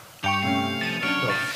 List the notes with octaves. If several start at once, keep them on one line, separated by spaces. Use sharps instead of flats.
G2 G4 G5 C#6 C#7 F7
C3 A3 C#4 F5
F3 A6 D#7
F#3 C#4 D4 C#5 F6 D7
A2 C#6 F6 A6